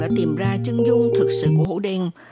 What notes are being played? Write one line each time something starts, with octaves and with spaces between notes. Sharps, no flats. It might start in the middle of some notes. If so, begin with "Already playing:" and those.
Already playing: A#2 G4
A#3
A#2
A#4
G4
D#3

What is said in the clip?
đã tìm ra chân dung thực sự của hố đen.